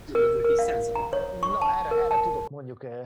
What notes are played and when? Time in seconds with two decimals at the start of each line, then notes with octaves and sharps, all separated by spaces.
0.15 A#4
0.44 A#4
0.59 F5
0.95 A#5
1.13 C#5
1.43 C#6
1.61 A5
1.91 A#4
2.11 A5